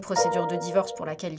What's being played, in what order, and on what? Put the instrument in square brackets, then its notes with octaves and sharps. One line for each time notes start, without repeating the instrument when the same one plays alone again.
[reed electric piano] A#4 B4 D5 F5 A#5